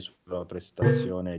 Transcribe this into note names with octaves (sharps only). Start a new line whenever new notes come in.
A#2 C#3 B3 A#4 B4